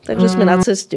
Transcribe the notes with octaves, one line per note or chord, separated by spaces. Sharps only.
F#3